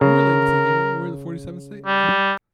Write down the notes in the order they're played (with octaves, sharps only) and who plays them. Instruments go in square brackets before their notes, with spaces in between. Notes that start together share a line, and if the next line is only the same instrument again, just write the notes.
[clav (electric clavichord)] C#3 [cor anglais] A#4
[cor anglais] G3